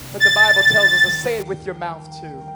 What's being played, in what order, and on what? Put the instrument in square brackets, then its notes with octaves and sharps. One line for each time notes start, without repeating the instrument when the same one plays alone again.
[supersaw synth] A6